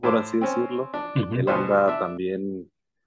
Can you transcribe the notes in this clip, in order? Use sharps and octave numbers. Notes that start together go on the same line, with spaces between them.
A2 C5 D6
C4 C#4 C5
D4
D2 B2 B3 C5
D4 E5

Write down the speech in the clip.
por así decirlo. Él Ujú. anda también